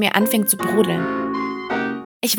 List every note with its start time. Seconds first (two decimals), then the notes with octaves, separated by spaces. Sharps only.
0.21 A1 C5
0.59 A#2 G#3 F#4
0.96 A1 C3 F4
1.34 C6
1.70 F#1 G4 A#4 D#5 F#5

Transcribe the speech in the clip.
mir anfing zu brodeln. Ich